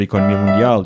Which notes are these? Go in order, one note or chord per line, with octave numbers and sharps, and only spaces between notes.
G3 E5
E5